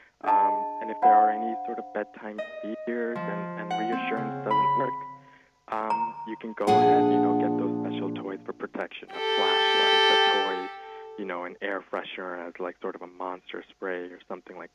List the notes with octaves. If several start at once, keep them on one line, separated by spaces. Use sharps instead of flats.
D4 G#4 D#5 A5
D4 C5 F5 F#5 B5
D#5
F3
F#5
C4
C#3
B5
A#5
A#2 F3 D4 G#4 F#5
G4 A4